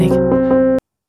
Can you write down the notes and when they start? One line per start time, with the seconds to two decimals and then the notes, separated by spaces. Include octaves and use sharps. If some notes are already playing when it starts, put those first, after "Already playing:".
Already playing: C2 F#3 C4
0.11 C4
0.31 C4
0.51 C4